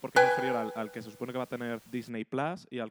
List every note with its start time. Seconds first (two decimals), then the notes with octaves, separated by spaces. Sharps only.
0.16 B4 G5 G#5